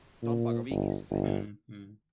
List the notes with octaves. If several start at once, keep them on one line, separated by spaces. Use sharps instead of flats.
A#2
G1
G1